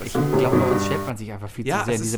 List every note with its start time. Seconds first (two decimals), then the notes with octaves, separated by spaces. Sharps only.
0.15 B2 D3
0.33 A2 C3
0.52 G2 B2
0.71 G2